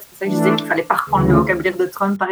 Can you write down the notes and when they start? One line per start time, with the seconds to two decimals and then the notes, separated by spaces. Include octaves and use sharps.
0.24 E3 A3 D4
1.09 D2 C#3 E3